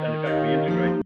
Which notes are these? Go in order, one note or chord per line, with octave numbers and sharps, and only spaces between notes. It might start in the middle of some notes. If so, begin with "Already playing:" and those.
Already playing: D#3
D#4 G4 A#4 C#5 F5
F3 A#3 D#4 G4